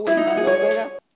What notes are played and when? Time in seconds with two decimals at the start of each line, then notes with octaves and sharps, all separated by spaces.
0.07 E4
0.17 D#4
0.27 F#5
0.37 G#4
0.47 C#5